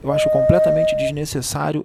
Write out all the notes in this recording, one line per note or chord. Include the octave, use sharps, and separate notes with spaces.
D#5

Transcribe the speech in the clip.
Eu acho completamente desnecessário.